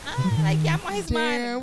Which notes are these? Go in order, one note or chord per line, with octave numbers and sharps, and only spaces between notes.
C3
F#3
A2
D#3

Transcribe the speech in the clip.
Ah, like yeah, I'm on his Damn, mind.